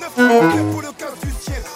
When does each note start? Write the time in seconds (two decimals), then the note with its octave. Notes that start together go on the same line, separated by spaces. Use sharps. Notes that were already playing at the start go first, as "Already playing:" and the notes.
0.18 B3
0.29 A#3
0.40 E3
0.51 G#2